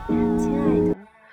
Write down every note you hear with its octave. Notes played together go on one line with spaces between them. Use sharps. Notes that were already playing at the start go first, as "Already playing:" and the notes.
F2 F3 A#3 D#4 G#4
F#2 F3 B3 D#4 G#4